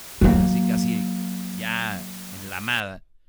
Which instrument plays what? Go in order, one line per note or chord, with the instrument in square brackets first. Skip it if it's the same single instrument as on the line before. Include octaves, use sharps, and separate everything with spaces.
[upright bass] F#3 A#3